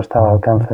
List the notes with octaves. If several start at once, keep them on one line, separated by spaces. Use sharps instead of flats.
G2
A#2